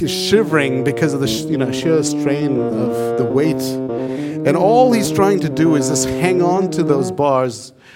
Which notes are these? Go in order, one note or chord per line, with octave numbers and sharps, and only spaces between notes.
F#3
D3
A#2
A2
D#3
C3
C3
D3
D3
A#2
A2
A#2
C3
C3
A#2
C3
C3
D3
D#3
F#3
D#3
D3
C3
D#3
D3
C3
C3
C3
C3
D#3
F#3
D#3
D#3
F#3